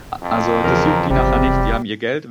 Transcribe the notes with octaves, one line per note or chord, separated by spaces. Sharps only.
F2
E2 C#3 F3 A#4
G1 C3 G3
F1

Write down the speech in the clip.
Also das juckt die nachher nicht. Die haben ihr Geld.